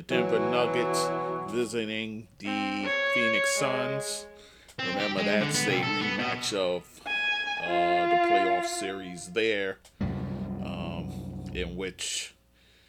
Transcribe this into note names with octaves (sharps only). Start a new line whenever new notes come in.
B2 E3 F#3
C4
C#5
G#3
C4
G4
G#3
D3
B3
C2
A4
B3
B2
G#5
F4
C2 F#2 F3 G3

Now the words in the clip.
Denver Nuggets visiting the Phoenix Suns. Remember, that's a rematch of uh, the playoff series there, um, in which